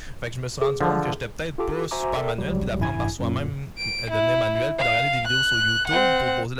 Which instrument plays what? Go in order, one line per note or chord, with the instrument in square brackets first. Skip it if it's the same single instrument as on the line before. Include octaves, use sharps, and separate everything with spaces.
[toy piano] G#4
[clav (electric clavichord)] D3 F3
[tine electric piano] F4 G4 A4 D6
F#4 C5 E5 G#5 A#5 D6
A4 A#4 D5 E5 G5
C#2 F#3 G3
A1 G2 E4 G#5 G#6
F#2 A#2
[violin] D7
E4
F5
F#6
C4 F#5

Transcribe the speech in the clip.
Fait que je me suis rendu compte que j'étais peut-être pas super manuel, puis d'apprendre par soi-même à devenir manuel, puis de regarder des vidéos sur YouTube pour poser de